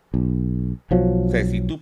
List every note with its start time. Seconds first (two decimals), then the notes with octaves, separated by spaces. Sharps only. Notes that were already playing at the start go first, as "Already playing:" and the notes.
0.14 B1
0.91 B1 F3 F#3